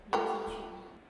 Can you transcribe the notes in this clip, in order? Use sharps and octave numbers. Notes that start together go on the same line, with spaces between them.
A3 F4 G4